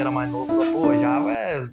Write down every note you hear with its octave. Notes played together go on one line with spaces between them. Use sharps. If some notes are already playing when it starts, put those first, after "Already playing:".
Already playing: D4
E4
D4